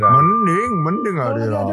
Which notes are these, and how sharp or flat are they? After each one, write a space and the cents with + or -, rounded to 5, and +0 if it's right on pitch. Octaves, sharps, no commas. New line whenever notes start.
D6 +25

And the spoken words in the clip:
raya. Mending, mending hari lagi